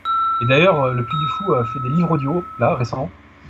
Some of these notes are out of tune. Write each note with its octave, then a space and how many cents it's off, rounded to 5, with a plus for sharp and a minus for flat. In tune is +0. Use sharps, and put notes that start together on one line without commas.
E6 +25
E6 -30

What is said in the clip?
Et d'ailleurs, euh, le Puy du Fou a fait des livres audio, là, récemment.